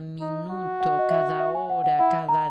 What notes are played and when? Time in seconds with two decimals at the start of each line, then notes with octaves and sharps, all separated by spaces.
0.21 D#4
0.50 F#4
0.81 F#5
0.99 D#5
1.10 E5
1.40 E5
1.55 G#5
1.70 F#5
1.84 F#5
1.99 E4 F#5
2.29 A#5